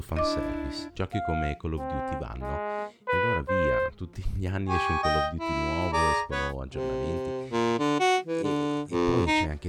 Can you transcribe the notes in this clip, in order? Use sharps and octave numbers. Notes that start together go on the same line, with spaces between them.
D4 E4 D#5 D6
F5
C4
G#3
B4
C5
G4 G#5 C#6
D#5 G5
E4
G#4 D5 A#5
B3 B4 C#5
C3
A#2
D3
F#4
E3
D3
F2
D#4